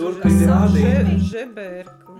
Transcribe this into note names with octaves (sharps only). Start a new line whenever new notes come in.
F2 G3